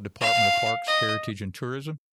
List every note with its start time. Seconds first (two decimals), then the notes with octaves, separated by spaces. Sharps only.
0.21 F5
0.87 D#5